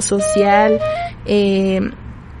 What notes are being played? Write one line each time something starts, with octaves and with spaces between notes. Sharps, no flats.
D#5
D5
D#5
F5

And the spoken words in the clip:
social? Eh,